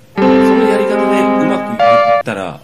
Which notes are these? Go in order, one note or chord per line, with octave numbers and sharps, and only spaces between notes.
G3 C4 A4
G#3
D5 F5